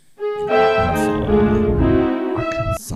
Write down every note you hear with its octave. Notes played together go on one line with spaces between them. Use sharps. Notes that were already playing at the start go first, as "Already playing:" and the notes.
G#4
B3 A4 C5 E5 G5
A3 D#4 G#4 C5
G#3 A3 D4 F4 G#4
C4 D#4 E4 F#4
E5